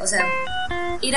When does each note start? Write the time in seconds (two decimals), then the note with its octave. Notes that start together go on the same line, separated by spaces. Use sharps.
0.20 C5
0.47 F#5
0.71 F4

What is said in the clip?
o sea, ir